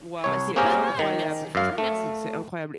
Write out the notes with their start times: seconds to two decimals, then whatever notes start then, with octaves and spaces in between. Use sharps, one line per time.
0.24 C2 C#5
0.56 A#3 C4 C#4 G4 G#4 A#4
0.99 D#3
1.55 F#2 F5
1.78 A3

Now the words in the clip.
Waouh, Bah, C'est pas mal, incroyable. merci, franchement merci. C'est incroyable.